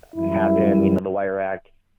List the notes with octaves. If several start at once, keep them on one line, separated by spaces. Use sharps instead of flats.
F#2 E3 G3 E4